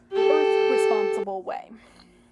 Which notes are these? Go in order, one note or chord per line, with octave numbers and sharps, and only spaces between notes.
G4 A4